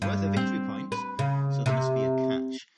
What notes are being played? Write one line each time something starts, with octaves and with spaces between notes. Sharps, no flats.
G2
C4
B4
C#3
C3